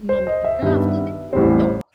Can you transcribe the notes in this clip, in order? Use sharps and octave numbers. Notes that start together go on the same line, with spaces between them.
C5
D#5
E5
G2 D#3 G3 B3 E5
A1 A2 G3 C4 C5